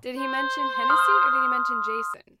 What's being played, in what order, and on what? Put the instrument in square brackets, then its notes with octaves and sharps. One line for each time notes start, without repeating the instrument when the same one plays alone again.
[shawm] C5
[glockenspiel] C6 D#6 F6